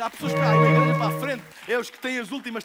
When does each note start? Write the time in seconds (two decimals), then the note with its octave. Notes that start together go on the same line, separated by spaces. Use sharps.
0.22 D#3 C#5